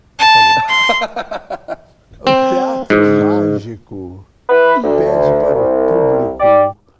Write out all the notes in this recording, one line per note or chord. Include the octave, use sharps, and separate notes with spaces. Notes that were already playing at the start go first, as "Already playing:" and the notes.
A5
C6
C4
G#2
E4 B4
D2
C2
G4 D5